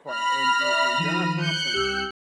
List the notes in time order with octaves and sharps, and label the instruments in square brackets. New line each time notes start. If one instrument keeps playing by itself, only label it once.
[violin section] B5 F6 A#6
[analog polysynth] D5 E5
D#3 F3 D#7
[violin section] F#6 G6 C#7
[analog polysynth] C2 G4 E6